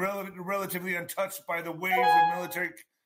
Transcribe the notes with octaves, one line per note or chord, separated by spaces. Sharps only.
F#5
B4
G#5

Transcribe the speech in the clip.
rel- relatively untouched by the waves of military